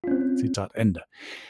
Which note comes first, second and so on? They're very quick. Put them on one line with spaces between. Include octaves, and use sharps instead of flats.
F4 C#4 C4